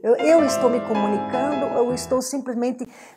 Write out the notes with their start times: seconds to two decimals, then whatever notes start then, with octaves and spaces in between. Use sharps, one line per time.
0.19 C4 F5
0.29 E5
0.38 G#2 D5
0.47 C5 E5
0.57 E3
0.76 G#3
0.95 C4 G#5 B5
1.14 G#2
1.33 E3 E5 G#5
1.52 G#3 E5 G#5
1.71 B3
1.90 E2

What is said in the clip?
Eu, eu estou me comunicando ou eu estou simplesmente